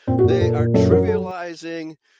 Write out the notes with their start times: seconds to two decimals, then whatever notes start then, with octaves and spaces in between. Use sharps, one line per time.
0.07 A#2 C4
0.19 F#4
0.24 A#2
0.30 G4
0.40 A#2 A4
0.58 A#2
0.74 F#2 A4
0.91 F#3 A#4
1.08 A4